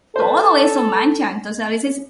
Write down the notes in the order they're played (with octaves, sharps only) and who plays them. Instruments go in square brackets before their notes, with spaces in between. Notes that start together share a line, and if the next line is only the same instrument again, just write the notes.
[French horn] A4 [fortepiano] B4 C5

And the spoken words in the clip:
todo eso mancha. Entonces a veces